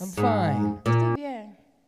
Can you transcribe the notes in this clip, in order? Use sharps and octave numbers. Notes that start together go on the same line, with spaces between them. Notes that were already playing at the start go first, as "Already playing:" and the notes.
G#2
A#2